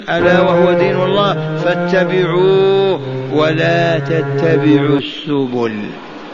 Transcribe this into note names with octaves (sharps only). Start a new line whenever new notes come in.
F3
F3
C#3
D#3
F3
D#3
C#3
C3
C#3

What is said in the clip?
ألا وهو دين الله فاتبعوه ولا تتبعوا السبل.